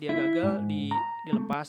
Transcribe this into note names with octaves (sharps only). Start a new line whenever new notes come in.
E4
G#2
A#5
A3